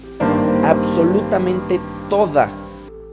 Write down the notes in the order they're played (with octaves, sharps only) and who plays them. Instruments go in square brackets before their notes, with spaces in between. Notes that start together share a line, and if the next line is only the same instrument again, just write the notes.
[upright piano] G2 D#3 A#3 C5 D5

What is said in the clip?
absolutamente toda